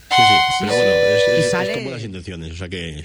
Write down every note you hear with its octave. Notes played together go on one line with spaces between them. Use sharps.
F#5 C6
B4 D5